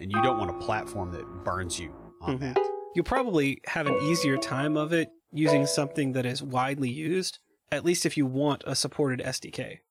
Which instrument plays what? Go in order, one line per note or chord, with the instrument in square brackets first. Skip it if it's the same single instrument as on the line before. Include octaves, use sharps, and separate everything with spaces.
[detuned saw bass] A1 [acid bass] F4 [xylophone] G5 G6 [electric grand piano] C#6 D#6
[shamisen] G4 G#4 B4
B4
[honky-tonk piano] G1 B4 [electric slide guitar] C#5
[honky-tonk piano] E4
[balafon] B4 D5 E5 B5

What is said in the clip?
And you don't want a platform that burns you on Mhm. that. You'll probably have an easier time of it using something that is widely used, at least if you want a supported SDK.